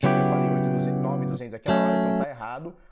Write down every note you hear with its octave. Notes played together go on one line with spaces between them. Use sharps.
C#3 F#3 B3 E4 G4
F#3 A3 C#4